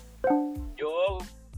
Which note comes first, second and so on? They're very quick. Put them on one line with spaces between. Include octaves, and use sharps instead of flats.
C5 F#5 D4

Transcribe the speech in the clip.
yo